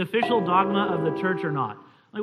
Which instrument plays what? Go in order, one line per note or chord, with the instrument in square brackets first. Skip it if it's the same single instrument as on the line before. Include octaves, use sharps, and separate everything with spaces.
[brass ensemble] C#2 G#2 C#3 [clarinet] E4 [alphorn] G4 [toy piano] F5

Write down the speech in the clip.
official dogma of the church or not? Like,